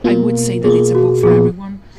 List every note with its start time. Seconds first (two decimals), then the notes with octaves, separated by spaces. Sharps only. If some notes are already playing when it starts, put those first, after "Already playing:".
0.04 B2 A#3 F4 A#4
0.64 B2 A#3 F4 G#4
0.95 F#4
1.23 A#2 F3 B3 F4 G#4